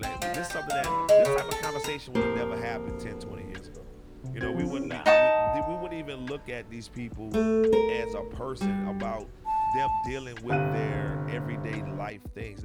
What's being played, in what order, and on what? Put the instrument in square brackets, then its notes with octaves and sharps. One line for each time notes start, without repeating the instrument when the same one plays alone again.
[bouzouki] C4
F3
F3
G4
F5
E3
G#3
C#3
A#4
A4
A4
A#4
[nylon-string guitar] F2 A#3 G4 C5
[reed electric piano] C3
[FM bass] C4 [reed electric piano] F#4 G#6
[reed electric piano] F3
C#4
[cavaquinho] D#4 F#5 A5 D#6
[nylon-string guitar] A3
A#4
G3
[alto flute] A5
[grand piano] G1 C3 F5 F#6 D#7